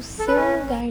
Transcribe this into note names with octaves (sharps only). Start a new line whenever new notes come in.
A4
B4
C#4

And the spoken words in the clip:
seu lugar